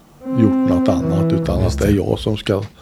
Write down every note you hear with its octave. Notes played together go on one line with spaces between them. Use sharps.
C4
E3
C#2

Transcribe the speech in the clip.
gjort något annat utan Just att det är jag som ska